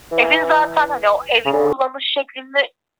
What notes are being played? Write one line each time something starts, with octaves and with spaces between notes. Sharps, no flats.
E3
C#3
D3